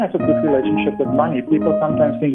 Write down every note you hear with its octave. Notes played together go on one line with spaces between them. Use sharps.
A#2 D#5
G#5
G#3 D#4
G#5
A#2 D#5
G#3 D#4
D#5
A#2 D#5